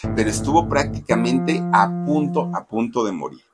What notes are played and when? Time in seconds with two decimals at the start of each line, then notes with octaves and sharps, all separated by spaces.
0.04 G1 A2
1.11 F3